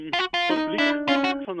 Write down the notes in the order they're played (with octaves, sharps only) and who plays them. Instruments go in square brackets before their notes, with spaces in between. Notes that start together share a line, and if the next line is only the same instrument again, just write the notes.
[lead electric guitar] F4
F#4
F4
[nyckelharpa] D#4
[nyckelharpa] D4 [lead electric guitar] E4
[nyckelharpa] C#4 [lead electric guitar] F4
[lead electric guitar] F#4